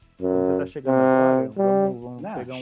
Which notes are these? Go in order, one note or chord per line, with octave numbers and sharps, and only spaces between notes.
F#2
C3
G3